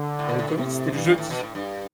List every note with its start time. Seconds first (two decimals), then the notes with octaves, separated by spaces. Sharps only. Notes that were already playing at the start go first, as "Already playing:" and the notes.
Already playing: D3
0.19 A2
0.29 B2
0.39 A2
0.48 B2
0.57 A2 C3
0.93 G2 E3
1.06 G2
1.18 A2
1.30 B2
1.43 A2
1.55 G2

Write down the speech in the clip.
pour le Covid, c'était le jeudi.